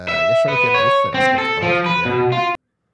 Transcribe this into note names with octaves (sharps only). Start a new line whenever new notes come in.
E5
B3
C#5
C4
A4
F3
B4
B2
F4